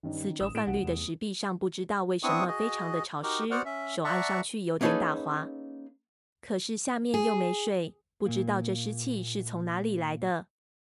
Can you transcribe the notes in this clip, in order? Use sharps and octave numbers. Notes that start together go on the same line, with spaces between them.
G2 D#3 C#4 D#4
A1 D#6 E7
A2 G#3 D7 E7
F1 C2 G3 F#5
E2
B3 C4 D4 E4 C#6 D#6
F#4 G#4 D#5
D#4 F#4 G4 A#4
B3 F#4 C5 D5 F#5 F6
C#4 E5
D5 E5 F#5 A5 A#5 C#6
A#3 C#4 D#4 G#4 A4 B4
G#4
A#2 A#3